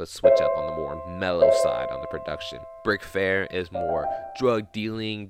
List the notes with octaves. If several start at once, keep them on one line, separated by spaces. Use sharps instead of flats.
C5 E5
C5 E5
D5 F5
E5 G5
E5 G5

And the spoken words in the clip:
a switch up on the more mellow side on the production. Brick Fair is more drug dealing,